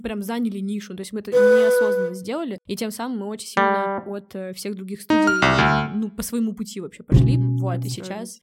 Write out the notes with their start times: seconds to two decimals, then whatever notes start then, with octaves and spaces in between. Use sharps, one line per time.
1.33 B4
3.57 G3
5.10 D#4
5.27 F6
5.42 C2
5.58 D2
7.12 B2 C#4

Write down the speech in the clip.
прям заняли нишу, то есть мы это неосознанно сделали, и тем самым мы очень сильно от э, всех других студий, ну, по своему пути вообще пошли. Mm-hmm. Вот, и сейчас,